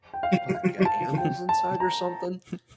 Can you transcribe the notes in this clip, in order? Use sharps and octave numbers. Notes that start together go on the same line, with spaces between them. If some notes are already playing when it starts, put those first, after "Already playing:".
G5
F5
F5
A5
G5
A5
A#5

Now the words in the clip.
got animals inside or something?